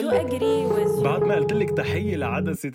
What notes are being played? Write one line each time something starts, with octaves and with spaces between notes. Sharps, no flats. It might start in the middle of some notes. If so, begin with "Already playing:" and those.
F#2 B4
A4
F#3
G#4
C#3
G#4
F#2
F#2
F#3